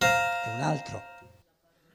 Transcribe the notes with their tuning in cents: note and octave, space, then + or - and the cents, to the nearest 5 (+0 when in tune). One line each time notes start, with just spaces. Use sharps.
C5 +0 F5 +0 A#5 +0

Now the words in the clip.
è un altro.